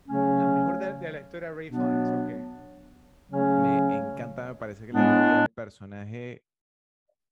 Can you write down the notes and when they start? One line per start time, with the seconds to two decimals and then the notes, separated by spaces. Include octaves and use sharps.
0.09 C#3 F#3 A3 C#4
1.70 B2 F#3 B3 D4
3.30 C#3 F#3 A3 C#4
4.92 A2 G#3 B3 D4